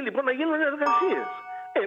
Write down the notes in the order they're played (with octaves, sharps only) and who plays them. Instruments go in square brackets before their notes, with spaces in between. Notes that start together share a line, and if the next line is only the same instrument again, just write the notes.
[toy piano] G#4 A#5 D6 [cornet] F#5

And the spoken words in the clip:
λοιπόν να γίνουν εργασίες. Ε,